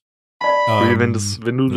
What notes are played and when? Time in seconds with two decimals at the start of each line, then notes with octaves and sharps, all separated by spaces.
0.41 D5 A5 B5